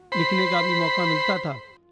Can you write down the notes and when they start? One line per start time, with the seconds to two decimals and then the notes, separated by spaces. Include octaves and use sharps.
0.12 C5 B5